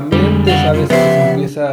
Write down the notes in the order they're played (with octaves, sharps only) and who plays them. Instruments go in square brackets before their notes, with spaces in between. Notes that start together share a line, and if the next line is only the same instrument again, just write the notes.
[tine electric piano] F2 D3 [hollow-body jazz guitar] G3 [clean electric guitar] G#3 G4
[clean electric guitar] C#3 D5 F5 [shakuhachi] F#5
[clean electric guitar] C#3 [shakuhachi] F4
[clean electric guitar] C#3 [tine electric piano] F3 G4 [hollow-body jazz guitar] B3 C5 [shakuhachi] E5